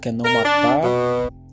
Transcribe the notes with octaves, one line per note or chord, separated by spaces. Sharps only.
A#4
D4
B2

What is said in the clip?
que é não matar.